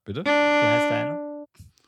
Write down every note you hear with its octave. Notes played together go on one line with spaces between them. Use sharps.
D4